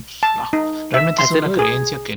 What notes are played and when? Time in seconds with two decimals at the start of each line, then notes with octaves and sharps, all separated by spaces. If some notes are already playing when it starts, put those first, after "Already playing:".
0.23 A5
0.53 D#4
0.94 E5
1.18 C6
1.59 G#4